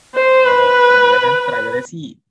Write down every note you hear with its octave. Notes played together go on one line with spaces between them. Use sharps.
C5
B4